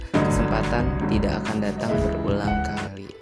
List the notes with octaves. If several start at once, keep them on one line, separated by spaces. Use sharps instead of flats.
A1 G2 D3 F#3 D#5
G#1 G2 D3 F#3
D#5
C#2 C#3 E3 G#3 E5
F#5